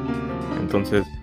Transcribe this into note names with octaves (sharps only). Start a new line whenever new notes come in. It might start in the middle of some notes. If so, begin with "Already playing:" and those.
Already playing: C3 C#4
A#3
F3
D#4
C4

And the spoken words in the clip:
Entonces,